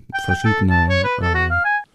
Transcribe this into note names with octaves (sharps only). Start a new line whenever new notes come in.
G5
G5
A4
A5
C#5
B4
A4
F#4
F5
G#5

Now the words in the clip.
verschiedene äh,